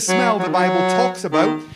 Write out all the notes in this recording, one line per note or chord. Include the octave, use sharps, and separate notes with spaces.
F#3
F#3
D#3
F#3
D#3